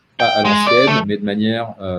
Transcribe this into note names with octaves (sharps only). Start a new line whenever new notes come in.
G5
G#3
D5
A3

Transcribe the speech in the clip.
pas à l'ancienne, mais de manière